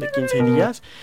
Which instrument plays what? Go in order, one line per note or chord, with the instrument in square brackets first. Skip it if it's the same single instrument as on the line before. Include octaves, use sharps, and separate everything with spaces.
[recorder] D5
C#5
C5
B4
[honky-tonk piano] B2 [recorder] A#4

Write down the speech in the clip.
de 15 días.